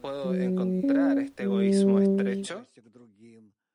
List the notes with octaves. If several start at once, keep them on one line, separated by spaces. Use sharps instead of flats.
F#3
C#4
G3